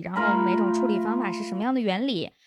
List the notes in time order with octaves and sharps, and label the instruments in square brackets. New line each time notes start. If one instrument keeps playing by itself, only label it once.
[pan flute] A3 [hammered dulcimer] F4 A#4 B5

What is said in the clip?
然后每种处理方法是什么样的原理？